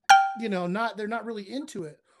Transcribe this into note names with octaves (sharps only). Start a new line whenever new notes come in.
G5 F6